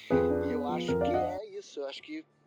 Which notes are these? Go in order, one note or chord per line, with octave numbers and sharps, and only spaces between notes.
F2 G#4 B4
D4
B3
F3
F2 A#4
D5 F5
D4
D#5 F#5